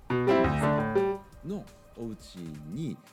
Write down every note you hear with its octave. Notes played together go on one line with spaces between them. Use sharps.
B2
G3 C4 E4
D2
D3 A3 D4
A2
G3